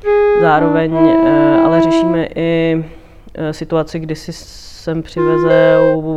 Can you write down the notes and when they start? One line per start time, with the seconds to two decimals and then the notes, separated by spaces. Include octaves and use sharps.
0.06 G#4
0.56 D4
0.92 E4
5.18 F4
5.49 C5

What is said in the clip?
Zároveň eh, ale řešíme i eh, situaci, kdy si sem přiveze,